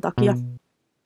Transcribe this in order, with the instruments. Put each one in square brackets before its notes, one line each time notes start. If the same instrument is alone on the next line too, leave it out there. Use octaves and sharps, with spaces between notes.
[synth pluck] B2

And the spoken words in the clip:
takia.